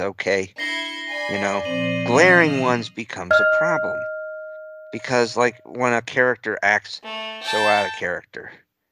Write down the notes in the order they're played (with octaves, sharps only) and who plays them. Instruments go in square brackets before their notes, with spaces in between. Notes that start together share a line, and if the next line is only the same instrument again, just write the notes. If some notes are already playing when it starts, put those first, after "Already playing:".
[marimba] D4 [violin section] E4 G#6 C#7 [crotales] A#6 C7 G7
[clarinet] D5 [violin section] G#5 B5
[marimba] A#2 F3 C4 [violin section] C5 [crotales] D#7 F#7
[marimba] E3 F#3 C#4 [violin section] D#5 F6
[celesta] D#5 F6
[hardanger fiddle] A3
G5 A5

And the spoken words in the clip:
Okay, you know, glaring ones becomes a problem because, like, when a character acts so out of character